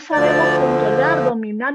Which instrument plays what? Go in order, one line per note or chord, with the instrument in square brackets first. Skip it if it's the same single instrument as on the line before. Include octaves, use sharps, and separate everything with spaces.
[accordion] D2 D3 F3 D5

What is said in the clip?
sabemos controlar, dominar